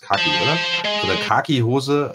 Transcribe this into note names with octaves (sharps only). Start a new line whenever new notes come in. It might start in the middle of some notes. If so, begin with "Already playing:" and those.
C5 A5
G#3